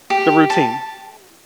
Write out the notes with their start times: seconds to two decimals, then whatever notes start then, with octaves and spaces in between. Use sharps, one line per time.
0.10 G4
0.50 A5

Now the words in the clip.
the routine.